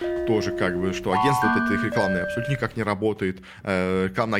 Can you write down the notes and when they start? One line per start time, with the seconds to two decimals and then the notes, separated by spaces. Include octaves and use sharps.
0.01 F4 D#5
1.13 F#5 A5 B5 C#6
1.42 A#3 D6 F#6 G6
1.92 D5 G6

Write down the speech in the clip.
тоже, как бы, что агентство вот это их рекламное абсолютно никак не работает, э, рекламное